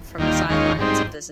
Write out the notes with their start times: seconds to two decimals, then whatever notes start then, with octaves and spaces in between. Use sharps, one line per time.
0.18 D#2 D#3 G3 A#3 F4
0.49 D#2 D#3 G#3 C#4 F4
0.78 G#2 G3 C4 D#4